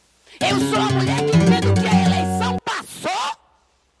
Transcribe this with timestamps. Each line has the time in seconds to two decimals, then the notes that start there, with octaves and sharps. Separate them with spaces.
0.41 B2
0.50 C3
0.60 C#3
0.75 C3
0.89 C3
1.07 C#3
1.18 D2 D3
1.32 E2 E3
1.40 G3
1.46 F#2 F#3
1.62 G2 G3
1.76 F#2 F#3
1.91 F#2 F#3
2.05 F#2 F#3